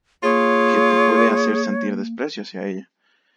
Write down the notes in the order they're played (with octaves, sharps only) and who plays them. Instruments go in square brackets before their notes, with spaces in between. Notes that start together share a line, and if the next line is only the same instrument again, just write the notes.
[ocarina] A#3 [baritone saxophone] F4 [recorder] G#4 [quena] C#5